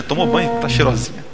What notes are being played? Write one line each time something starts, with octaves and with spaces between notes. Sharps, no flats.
A#3
B1